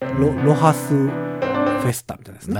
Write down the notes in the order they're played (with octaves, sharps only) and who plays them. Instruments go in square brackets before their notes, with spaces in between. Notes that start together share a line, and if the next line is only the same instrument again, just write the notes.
[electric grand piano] C3 [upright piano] C4
[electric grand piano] E3 B3 D4
C3
E3 B3 D4
[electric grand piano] G#2 [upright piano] C4
[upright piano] D4
C4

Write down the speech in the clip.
うんロロハスフェスタみたいなですね。